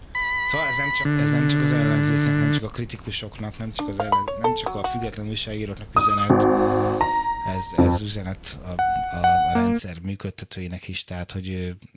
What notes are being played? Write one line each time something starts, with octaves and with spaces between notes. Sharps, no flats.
B5
D3
D4
F5
B5
C#5
A4
F#3
F#4
D#6
G#1
A#5
F2
F#5
F#5
A#3